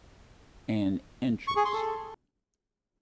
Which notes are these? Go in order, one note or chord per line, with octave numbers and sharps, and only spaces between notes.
C#6
G#4
C6
A4